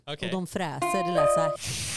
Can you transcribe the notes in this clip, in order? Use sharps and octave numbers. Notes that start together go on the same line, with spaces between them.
F4
D5 D#5 D#6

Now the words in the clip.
Okej. Och de fräser, det lät så här.